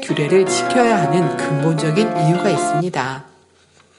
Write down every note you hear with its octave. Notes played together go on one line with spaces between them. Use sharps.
A3 D#4 D#5
F#3
B2 F4 F5
C#4
A3
F#3
B2
C#4
D4
A3
F3
F3
D4 F5
A3 F4 F5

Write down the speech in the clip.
규례를 지켜야 하는 근본적인 이유가 있습니다.